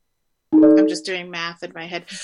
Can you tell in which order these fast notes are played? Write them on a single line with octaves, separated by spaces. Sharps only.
D#4 A4 D5